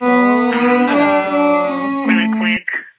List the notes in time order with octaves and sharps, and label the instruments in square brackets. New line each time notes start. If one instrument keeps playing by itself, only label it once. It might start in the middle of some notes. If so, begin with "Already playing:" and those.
Already playing: [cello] B3
B3
D4
D4
C#4
A3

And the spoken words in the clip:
Oh, Um, Oh. really quick.